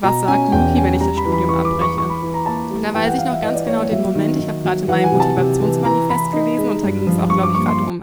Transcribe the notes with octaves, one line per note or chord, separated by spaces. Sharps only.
B2 A#5
C#4 G#5
E2 G5
C#4 G#5
G3 A#5
B5
E3
B5
E3 C#6
D6
E3
C#6
E3 C#6
B5
E3
A#5
A#3 A5
G3
E3 G5
F#5
E3 F5
E5
E3 D#5
D5
A#3 C#5
C#5
F#3 E5
D#3
D#3
F#3
E3 F#5
G#5
C3
A5
C3
E3
E3 A#5
E3 B5
D#4
G#3
G2
F3
G2 C#6
D6
A#3 C#6
C6